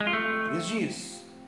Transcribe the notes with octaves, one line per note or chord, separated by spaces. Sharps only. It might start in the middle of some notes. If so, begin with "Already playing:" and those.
G#3
F4
A3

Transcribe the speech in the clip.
Três dias.